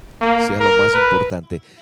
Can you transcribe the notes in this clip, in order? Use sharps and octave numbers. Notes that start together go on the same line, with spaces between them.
A#3
A#4
B4